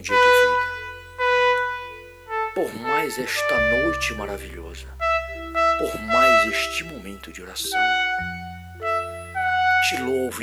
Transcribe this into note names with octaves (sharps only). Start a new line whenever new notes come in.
B4
B4
A4
A4
D5
E5
E5
E5
F#5
E5
F#5